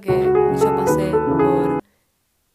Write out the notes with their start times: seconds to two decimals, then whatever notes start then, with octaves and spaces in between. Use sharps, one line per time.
0.08 C#2 F#4
0.25 F#4
0.35 G#4
0.48 C#3 F#3
0.61 A4
0.87 D#2 B4
1.13 A4
1.26 C#3 E3
1.39 G#4